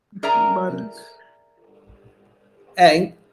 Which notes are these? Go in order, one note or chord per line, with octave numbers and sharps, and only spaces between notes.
G#4 A#4 D5 E5 G#5 A#5